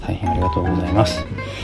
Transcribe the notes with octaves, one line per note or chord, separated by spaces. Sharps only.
A#3 G#5
B5
D#2 F3 D4
D#5